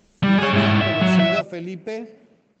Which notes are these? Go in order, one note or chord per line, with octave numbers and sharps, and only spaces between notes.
G3
G#4 C#5
G#2 E4
E5
F#3
E5